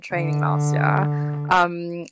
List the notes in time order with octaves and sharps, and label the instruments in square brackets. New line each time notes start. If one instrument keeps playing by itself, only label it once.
[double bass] D3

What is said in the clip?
training last year. Um,